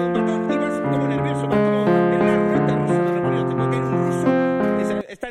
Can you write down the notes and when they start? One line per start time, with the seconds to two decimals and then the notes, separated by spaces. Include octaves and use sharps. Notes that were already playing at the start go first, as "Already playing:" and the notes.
Already playing: F3
0.15 A3
0.49 D4
0.84 C#3
1.18 C#3
1.52 G#3
1.87 F3
2.21 G#3
2.55 D3
2.89 F3
3.23 C3
3.58 C3
3.92 F3
4.26 C4
4.60 G#3